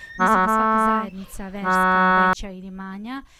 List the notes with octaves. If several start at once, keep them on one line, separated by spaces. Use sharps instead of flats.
F#3
A3
F#3
A3
F#3